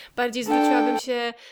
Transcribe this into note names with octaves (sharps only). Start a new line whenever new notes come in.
D4 A4 G5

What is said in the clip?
Bardziej zwróciłabym się